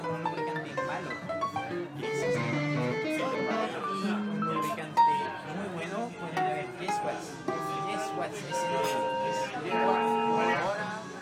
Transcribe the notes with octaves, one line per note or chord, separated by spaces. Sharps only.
B4
A5
A#4
A6
C5
B6
E5
C#6
G5
F3
A4
B4
A#2
D4
B2
A4
D#4
C5
A4
A3
D6
G#3
E6
C6
A#5
F#4
G#4
G4
C5 A#5
A#3 A4 G#5 A#5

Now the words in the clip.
un lubricante malo que existe y un lubricante muy bueno pueden haber 10 watts. 10 watts, no es 10 watts por hora.